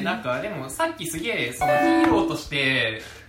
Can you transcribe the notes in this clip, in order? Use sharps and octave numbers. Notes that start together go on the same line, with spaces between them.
F#5
D5
C#4
E4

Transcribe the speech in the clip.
なんかでもさっきすげえそのヒーローとして